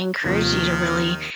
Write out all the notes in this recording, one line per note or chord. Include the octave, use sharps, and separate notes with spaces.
D#2 C3 D#3 F3